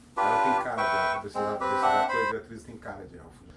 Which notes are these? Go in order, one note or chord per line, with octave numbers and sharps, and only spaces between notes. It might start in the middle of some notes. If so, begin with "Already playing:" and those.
D4 F4 G4 B4
B4 E5 G5 C#6
G#3 C4
C4 G4 B4
C4 D4 E5 F#5
C5 B5